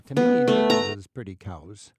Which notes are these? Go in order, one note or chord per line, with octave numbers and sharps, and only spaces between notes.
B3
A3
A#5